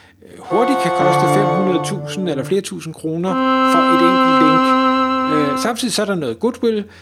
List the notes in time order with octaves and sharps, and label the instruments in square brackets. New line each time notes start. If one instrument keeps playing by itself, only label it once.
[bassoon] F3 [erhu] F#5 [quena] C#6
[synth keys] D3 D4
[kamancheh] C4 E6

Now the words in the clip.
øh, hurtigt kan koste 500.000 eller flere tusind kroner for et enkelt link. Øh, samtidig så er der noget goodwill,